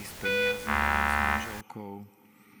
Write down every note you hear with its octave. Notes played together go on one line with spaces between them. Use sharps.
B4
D2